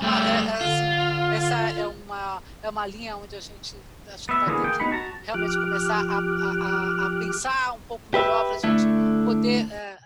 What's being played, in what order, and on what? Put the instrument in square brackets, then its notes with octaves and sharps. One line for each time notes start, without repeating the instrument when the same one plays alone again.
[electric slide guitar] G3 A3 G4
[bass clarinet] D3 [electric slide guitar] F4
[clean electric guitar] B3 E5
D3 E3 G3 A#3 B3 G#4
A#3 G#4 G5
B3 D#4 G4 F#5 B5
F#4 A5 A#5
[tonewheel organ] F3 G4 D6 F6 F#6
[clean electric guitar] G4 B4 E5
D3 A3 E4